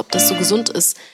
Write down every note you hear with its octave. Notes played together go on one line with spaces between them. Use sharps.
A#2 A3 D4 F4 D5 F5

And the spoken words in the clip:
ob das so gesund ist,